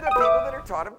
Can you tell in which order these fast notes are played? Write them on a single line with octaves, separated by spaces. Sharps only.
G5 D#6 B4 E5 D6